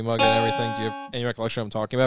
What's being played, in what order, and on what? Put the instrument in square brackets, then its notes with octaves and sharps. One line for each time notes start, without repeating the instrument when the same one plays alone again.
[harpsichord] C#4 G5